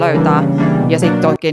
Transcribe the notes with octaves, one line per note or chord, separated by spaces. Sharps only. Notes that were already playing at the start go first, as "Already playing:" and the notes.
Already playing: C#3
E3 G3 A#3 D4
C#3
E3 G3 A#3 D4
B2
F#3 A#3 D4